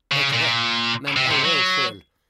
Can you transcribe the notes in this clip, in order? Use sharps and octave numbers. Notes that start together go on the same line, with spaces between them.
C#3
A#2
C3
C3
F#3